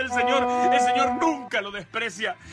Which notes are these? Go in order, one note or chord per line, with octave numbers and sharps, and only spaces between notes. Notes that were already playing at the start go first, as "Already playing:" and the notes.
B3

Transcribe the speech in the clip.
el Señor, el Señor nunca lo desprecia.